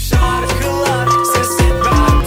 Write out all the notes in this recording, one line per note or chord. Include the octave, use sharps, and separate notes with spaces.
F4 C6
C5
F4
C5
F4 D6
C5
F4
C5
D6
D4 C6